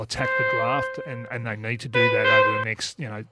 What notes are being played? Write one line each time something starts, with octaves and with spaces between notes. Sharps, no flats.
C5
B4
C5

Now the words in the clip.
attack the draft, and, and they need to do that over the next, you know,